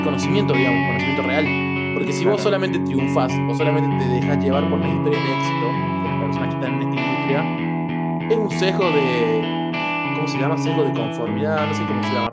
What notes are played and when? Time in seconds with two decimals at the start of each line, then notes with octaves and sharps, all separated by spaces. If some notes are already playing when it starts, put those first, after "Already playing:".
Already playing: F#2 D4
0.23 C#3
0.53 F#2 C#4
0.83 F#2
0.99 D4
1.15 F#2
1.45 C#3 F#4
1.76 F#3
2.07 C#3
2.37 C#3
2.67 F#2
2.99 C#3
3.29 C#3
3.60 C#3
3.91 F#2
4.22 F#2
4.52 E3
4.82 C#3
5.13 C#3 E4
5.44 E3
5.74 F#2
6.06 C#3
6.36 E3
6.67 C#3
6.97 E3 D4
7.28 E2
7.58 E2
7.89 E2
8.20 E2
8.51 E2
8.81 E2 D4
9.12 E2
9.43 E3
9.73 E3 D4
10.04 C#3
10.35 C#3
10.66 E3
10.96 E3
11.26 G#2
11.57 G#2 D4
11.88 G#2
12.03 E4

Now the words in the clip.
conocimiento, digamos, conocimiento real. Porque si vos solamente triunfás o solamente te dejas llevar por las historias de éxito de las personas que están en esta industria, es un sesgo de. ¿Cómo se llama? Sesgo de conformidad, no sé cómo se llama,